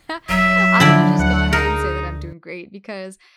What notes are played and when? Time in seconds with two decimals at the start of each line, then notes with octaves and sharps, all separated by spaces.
0.29 E1 F#3 E5
0.80 D3 F3 E4 D5
1.19 D2 F#5
1.53 D#4 G#4 A#4